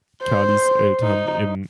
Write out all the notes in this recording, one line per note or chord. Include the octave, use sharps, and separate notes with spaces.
C5
D#4